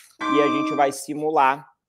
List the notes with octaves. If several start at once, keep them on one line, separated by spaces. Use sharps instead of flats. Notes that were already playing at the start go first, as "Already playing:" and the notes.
D#4 C6 D6 G6 B6